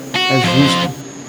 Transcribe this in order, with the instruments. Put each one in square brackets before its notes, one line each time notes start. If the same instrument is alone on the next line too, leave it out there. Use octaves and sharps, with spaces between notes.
[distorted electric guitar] F#4
F2 C5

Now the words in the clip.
é justo